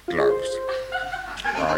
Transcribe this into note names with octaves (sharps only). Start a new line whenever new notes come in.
F4
G#4
C5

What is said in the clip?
gloves? Ah,